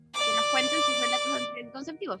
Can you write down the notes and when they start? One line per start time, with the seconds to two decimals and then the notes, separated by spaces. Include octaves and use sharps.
0.14 D5 D6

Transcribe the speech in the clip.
que nos cuenten sus relatos anticonceptivos.